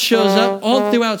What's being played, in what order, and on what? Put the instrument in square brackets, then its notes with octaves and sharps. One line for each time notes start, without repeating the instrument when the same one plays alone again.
[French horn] G3
G#3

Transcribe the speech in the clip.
shows up all throughout